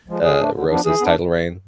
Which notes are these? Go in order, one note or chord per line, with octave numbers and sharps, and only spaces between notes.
F3 G#3
D3 G#4
A3 D4
D3
F3 B3 D4
E3 G#4
B3 D4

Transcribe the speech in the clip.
uh Rosa's title reign.